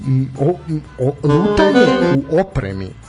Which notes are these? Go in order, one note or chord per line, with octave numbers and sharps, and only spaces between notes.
D3
G#3
G3
B3
C4
F3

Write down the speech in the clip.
o, o, lutanje u opremi